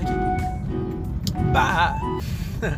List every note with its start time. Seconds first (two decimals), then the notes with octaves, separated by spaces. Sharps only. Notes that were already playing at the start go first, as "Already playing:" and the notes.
0.02 G#2 E3 B3 F#4 F#5
0.68 G#2 E3 B3 F#4
1.35 G#2 E3 B3 F#4 F#5
1.89 A5
2.01 E3 B3 F#4 B5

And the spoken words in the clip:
aqui. Bah!